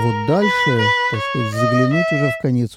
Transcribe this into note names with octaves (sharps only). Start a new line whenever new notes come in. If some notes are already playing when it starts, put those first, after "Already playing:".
Already playing: A#4
B4
B4
C#5
D#5
E5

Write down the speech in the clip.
вот дальше, так сказать, заглянуть уже в конец